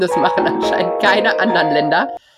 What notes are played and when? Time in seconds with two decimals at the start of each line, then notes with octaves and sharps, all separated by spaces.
0.08 B4 C#5 G#5 A#5
0.36 A3 D4 E4 F#4 G5 A5
0.62 F4 G#4 A#4 C#5 D#5 E5
1.04 B3 D#4 A#4 D#5 B6 D7
1.18 C5
1.47 F5 F#5 A5 A#5 G#6 A6